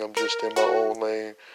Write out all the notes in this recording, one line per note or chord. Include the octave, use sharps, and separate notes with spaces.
A#4
F#4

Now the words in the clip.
I'm just in my own lane.